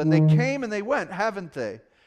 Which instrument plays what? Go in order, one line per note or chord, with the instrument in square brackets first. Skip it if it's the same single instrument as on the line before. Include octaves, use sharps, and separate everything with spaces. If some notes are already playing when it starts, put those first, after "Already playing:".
[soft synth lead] D#3